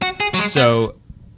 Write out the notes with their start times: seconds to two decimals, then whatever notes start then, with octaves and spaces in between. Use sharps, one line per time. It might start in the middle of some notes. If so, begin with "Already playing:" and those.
0.02 F#4
0.20 G#4
0.34 F#3
0.39 G#3
0.57 B3